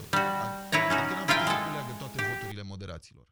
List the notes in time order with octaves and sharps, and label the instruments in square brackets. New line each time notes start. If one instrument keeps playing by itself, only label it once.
[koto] G3 F#4
E4 B4 C#5 A#5
C#4 D#4 F#4
E4 F4 A#4 F5 G5 G#5
G#3 A4
G4